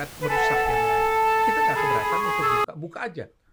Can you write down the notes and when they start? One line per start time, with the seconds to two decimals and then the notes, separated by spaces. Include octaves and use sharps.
0.21 B4
0.29 A4 G#5
0.36 F#5
0.44 E5
0.52 F#5
0.65 A4 G#5
1.01 A5
1.75 G#4 B5
2.00 G#4
2.11 C#6
2.24 G#4
2.41 A4 E6
2.48 G#4 D#6